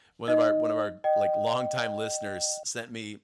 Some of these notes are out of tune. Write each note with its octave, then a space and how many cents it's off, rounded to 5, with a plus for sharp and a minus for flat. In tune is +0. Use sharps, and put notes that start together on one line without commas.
D#4 +0 D#5 +0
D#5 -25 G5 -25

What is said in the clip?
one of our one of our like longtime listeners sent me.